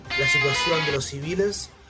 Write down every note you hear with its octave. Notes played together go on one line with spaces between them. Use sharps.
F4
G#4
B4
C#4